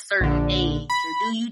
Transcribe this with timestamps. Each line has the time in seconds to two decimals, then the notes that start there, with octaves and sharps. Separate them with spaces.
0.21 A#1 D3
0.90 B5